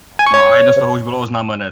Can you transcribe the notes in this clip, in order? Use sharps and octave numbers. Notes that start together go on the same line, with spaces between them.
G#5
C#6
C#5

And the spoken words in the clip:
No a jedno z toho už bylo oznámené,